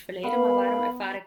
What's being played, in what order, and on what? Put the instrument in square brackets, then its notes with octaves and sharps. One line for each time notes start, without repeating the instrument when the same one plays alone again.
[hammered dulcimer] B3 B4 [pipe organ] A#4 F5 B5